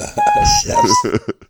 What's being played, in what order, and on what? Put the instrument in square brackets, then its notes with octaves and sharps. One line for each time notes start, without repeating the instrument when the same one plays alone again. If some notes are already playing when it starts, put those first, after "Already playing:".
[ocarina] G#5
A#5
B5